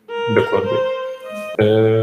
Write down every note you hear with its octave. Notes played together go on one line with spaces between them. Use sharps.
A#4
C5
D#5